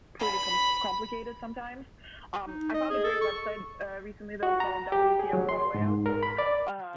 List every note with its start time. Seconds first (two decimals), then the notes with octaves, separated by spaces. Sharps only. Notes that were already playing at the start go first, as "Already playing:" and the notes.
0.19 B5
2.47 D#4
2.74 D#5
2.90 G#4
3.04 A4
3.21 C#6
4.43 F#4
4.60 A#5
4.92 G4
5.19 G#4
5.33 F#3
5.49 C6
5.74 G#2
6.06 A#4
6.23 B5
6.38 D5